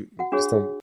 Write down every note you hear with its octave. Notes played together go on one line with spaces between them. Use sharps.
F#4 F#5
D4 F#4 G#4 C#5